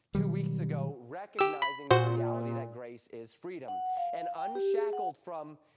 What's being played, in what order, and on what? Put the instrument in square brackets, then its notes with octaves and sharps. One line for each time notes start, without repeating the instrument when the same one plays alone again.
[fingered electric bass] B2 D#3 F#3 G3
[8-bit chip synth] G4 E6
B5
[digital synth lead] A#2 [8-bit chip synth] F#4 C5
[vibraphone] F#5
F5
G5
G4
G#4
F#5